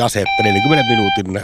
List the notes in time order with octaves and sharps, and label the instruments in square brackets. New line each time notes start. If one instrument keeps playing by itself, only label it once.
[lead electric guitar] G5